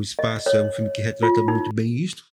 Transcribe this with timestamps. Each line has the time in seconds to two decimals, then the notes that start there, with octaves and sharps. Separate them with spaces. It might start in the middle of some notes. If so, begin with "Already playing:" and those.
0.19 D#5
0.46 C#5
1.23 F4
1.48 D#4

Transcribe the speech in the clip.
espaço é um filme que retrata muito bem isto.